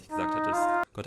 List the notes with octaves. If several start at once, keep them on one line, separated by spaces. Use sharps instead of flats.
D#4
F4